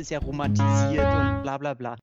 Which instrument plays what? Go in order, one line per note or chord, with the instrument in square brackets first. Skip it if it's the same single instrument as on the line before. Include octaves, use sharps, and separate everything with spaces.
[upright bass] E3
G#2
[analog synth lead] C#3
[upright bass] G#1 E2 [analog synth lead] C#4